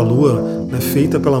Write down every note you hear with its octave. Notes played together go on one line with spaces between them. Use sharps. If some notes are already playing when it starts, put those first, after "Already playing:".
Already playing: E3 A3 E4 B4 D5
E3
A3 E4 B4 D5
F2
C3 F3 B3
F2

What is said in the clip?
lua né, feita pela